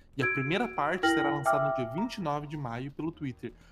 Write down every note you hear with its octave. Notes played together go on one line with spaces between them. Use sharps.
F#4 E6 G#6 D7
E4 A#4 G5 F6 A#6 F#7
E5 G5 G#5 D6 E6 F6
A#5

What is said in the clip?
e a primeira parte será lançada no dia 29 de maio pelo Twitter,